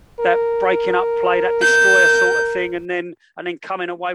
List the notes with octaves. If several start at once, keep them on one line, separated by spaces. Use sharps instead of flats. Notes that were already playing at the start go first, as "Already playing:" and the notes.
A#4
G6